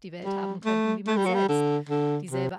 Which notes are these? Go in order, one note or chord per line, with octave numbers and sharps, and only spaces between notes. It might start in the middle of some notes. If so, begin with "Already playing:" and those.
G3
A3
A3
G3
F#3
G3
D3
D3
C3